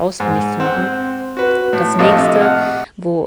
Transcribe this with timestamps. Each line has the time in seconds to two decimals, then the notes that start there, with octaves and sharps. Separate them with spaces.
0.20 G#2
0.60 C4 F#5
1.37 F#4 B4
1.73 A2
1.99 A#1 C3 A3 D#5
2.41 F#5 F6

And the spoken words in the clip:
ausfindig zu machen. Das nächste, wo